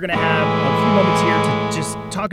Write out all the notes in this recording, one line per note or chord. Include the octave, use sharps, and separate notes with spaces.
A2 E3 G#3